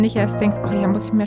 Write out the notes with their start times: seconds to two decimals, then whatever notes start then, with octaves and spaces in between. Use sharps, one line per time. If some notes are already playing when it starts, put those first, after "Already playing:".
Already playing: A#1
0.17 A#2 F3
0.33 D#5
0.40 A#1 D5
0.56 C5
0.64 A#2 F3
0.71 C5
0.87 A2